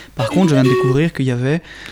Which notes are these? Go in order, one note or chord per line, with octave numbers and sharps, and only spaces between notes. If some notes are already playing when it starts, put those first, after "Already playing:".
C#5
D4
E4
D#5
F#4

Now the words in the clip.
Par contre, je viens de découvrir qu'il y avait.